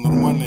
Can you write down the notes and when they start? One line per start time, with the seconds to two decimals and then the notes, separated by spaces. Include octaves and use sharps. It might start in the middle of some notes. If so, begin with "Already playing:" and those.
0.04 D#3
0.09 B3
0.14 A3